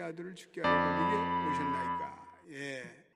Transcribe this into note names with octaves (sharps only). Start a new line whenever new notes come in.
F2 D5 B5